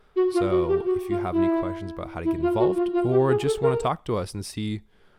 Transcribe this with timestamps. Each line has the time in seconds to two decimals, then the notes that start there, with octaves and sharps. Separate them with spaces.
0.16 F#4
0.34 F4
0.51 F#4
0.68 G4
0.85 F#4
1.09 F4
1.32 E4
2.25 E4
2.42 F4
2.59 F#4
2.76 F4
2.94 F4
3.11 G4
3.28 G#4
3.46 A4
3.63 A#4